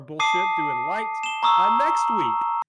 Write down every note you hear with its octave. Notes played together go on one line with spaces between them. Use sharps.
A5 D6 D#6 C7 D#7
E7 G7
A#5 C#6 D#6 E6